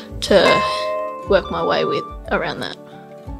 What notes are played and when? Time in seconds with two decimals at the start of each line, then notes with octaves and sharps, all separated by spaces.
0.45 C5 D#5 C6
1.44 D6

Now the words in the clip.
to work my way with around that.